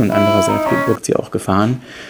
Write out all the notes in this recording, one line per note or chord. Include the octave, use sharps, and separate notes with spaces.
E4
D#4
C#4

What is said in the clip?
Und andererseits birgt sie auch Gefahren